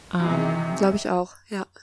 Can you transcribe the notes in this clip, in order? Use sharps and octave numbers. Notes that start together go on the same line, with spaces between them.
C3 D#3 F#3 G#3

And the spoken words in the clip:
Ähm, Glaube ich auch, ja.